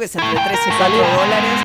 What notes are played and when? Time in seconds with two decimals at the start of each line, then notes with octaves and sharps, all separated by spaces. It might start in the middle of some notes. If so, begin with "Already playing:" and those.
0.18 A3 E4
0.36 C2 G5
0.54 A#4
0.70 G#2 A3
1.03 B2 G3
1.18 G#3 B3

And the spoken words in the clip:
Que es entre 3 y 4 dólares.